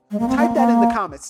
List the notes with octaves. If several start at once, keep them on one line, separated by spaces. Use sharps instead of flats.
G#3
A#3
C4
A#3
A#3